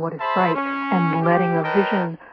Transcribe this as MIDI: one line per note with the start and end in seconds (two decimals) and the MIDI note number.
0.20 0.53 68
0.20 0.53 72
0.20 0.53 76
0.20 0.53 81
0.20 0.53 83
0.20 0.53 84
0.55 1.16 61
1.22 1.60 67
1.64 2.05 70
1.64 2.05 71
1.64 2.05 73
1.64 2.05 75
1.64 2.05 79
1.64 2.05 81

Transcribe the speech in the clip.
what is bright and letting a vision